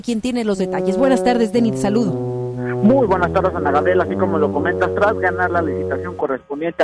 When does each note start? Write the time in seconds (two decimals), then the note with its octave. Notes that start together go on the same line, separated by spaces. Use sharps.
0.55 F#3
1.55 C3
2.05 B2
2.55 B2
3.04 E2
3.54 F#2
4.05 G2
4.54 F#2
5.04 F#2
5.54 F#2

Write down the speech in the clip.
quien tiene los detalles. Buenas tardes, Denny, te saludo. Muy buenas tardes, Ana Gabriela. Así como lo comentas, tras ganar la licitación correspondiente